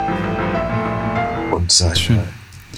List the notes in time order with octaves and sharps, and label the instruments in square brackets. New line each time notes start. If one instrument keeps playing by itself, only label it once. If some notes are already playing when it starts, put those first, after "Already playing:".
Already playing: [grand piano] A1 G5
G2 F3
A1
G2 F3
A#1 E5
A#2 A3
A#1
A#2 A3
E1 F5
E3